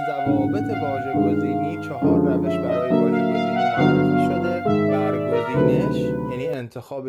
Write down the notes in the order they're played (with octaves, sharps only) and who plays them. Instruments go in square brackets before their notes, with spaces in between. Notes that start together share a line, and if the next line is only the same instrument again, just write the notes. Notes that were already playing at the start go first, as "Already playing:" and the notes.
Already playing: [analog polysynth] F5 F#5
[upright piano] A1 G2 D3
[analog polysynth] F5
[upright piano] G2 D#3 G#3
F#2 D3 F3 G#3
[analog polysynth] E5
D#5
[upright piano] D3 F#3 A#3 [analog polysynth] E5
[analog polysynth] F5
F5
F#5
[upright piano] G1 G2 D3 F#3 B3 [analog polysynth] F5
[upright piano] G#2 D#3 G#3 [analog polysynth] E5
[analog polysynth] D5
A#4
[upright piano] D2 C3 D#3 F#3 A3 [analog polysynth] B4